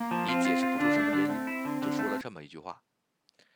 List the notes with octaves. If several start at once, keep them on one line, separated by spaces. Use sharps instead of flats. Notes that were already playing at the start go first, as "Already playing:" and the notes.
Already playing: A#3
F3
C4 F4
F4
F4
D3 D4
A3
D3
A3 C4
E4
D3
D3
A3